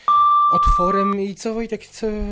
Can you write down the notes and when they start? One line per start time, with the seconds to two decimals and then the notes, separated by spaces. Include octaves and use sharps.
0.08 D6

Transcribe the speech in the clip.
otworem i co Wojtek, co,